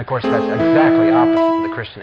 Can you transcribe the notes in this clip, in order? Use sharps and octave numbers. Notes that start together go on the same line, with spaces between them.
A3 C4 G#4
E3 E4
E5 B5